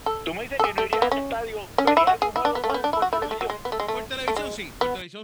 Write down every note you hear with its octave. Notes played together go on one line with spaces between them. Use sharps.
A4
A4
G#4
A3
A3
B3
C#4
C#4
D4
E4
F#4
G#4
E4
D4
B3
A3
C#4
B3
D4
E4
F#4
E4
D4
A3
F#3
G#3
B3
A3
G#3
A3
A3
G#3
B3